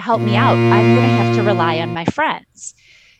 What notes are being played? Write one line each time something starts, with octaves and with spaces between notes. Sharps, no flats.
A#2 F4